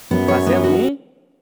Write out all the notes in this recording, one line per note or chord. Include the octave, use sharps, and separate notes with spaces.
F#2 B3
C#5
B3
F#4